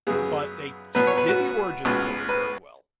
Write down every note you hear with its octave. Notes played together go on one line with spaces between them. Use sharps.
F#2 C#3 B3 G#4
B2 F#3 B3 B4
C#5
B4
F#4
C#2 B2 B3
B4